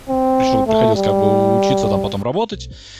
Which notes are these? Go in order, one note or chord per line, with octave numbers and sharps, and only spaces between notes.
C4
A3
G3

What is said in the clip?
пришел, приходилось как бы учиться там потом работать.